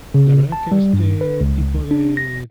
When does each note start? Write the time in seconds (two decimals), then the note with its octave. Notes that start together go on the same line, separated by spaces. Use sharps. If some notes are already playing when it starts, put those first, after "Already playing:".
0.14 C#3
0.52 A5
0.72 G3
0.93 G2
1.21 B4
1.41 C#2
1.91 D4
2.17 A#6